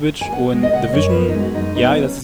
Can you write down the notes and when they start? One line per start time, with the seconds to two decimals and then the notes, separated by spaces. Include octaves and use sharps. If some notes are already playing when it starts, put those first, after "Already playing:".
0.21 G#5
0.32 B3 F#5
0.53 G#3
0.63 D#5
0.73 C#3 F#5
0.84 D#5
0.93 F#2 C#5
1.09 B3 B4
1.29 D#4
1.34 G#3 F#4
1.55 F#2 D#4
1.75 B3 D#4
1.96 F#3 C#4